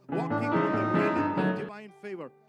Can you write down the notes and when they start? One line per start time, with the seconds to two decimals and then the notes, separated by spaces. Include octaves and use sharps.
0.09 C#3 E3
0.30 A2 D4
0.41 D4
0.51 F3 G#3 C#4 D#4 E4
0.73 A2
0.94 F3 G#3 C#4 E4
1.16 G2
1.37 D#3 F#3 A3